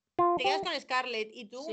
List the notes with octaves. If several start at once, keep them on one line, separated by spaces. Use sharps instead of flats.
F4
G4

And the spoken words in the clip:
Te quedas con Scarlett. ¿Y tú, Sí.